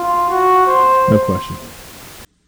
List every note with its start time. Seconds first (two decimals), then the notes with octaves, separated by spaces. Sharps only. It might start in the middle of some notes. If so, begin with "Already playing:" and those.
Already playing: F4
0.30 F#4
0.67 C5